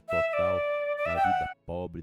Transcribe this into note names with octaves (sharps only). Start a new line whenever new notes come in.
E5
E5
D5
D5
E5
G5
F#5